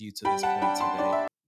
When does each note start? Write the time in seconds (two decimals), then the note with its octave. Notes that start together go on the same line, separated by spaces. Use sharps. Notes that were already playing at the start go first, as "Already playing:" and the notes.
0.25 G3 G5 B5
0.43 F#5 A5
0.62 D4 G5 B5
0.80 A5 C6
0.98 D4 D5
1.13 E5